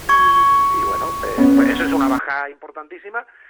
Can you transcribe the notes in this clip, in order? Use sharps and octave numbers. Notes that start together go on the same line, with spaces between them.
C#6 G#6
B3 C#4